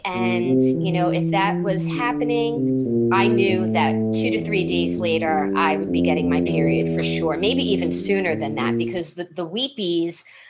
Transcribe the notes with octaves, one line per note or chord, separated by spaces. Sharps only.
A#2
C3
E3
E3
F3
E3
D3
C3
A#2
A#2
A2
E2
F2
A2
G2
F2
F2
E2
E2
F2
G2
A2
A#2